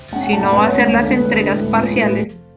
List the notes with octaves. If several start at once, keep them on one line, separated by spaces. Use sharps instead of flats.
G#3 C#4 F#5
F#5
A2 A5
F#5
G#3 C#4 B4
C#5
D2
D3 G#3
D2 B4
D3 G#3
A2
G#3 C#4 F4
A2 B4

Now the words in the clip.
Si no va a hacer las entregas parciales,